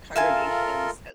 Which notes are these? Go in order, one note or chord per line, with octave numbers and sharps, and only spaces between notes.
F4 A4 A#4 E5 F5 G#5